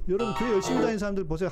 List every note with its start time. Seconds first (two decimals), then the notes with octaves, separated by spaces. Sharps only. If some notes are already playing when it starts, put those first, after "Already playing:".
0.20 C3 E6
0.35 A#5 C#6 E6
0.64 A#1 E2 A3
0.76 D#4 A4 B4